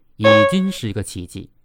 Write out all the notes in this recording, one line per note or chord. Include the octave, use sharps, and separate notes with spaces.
C#5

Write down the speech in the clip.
已经是一个奇迹。